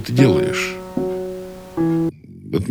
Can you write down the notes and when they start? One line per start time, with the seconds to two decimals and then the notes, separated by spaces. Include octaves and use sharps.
0.18 F#3
0.97 F#3
1.77 E3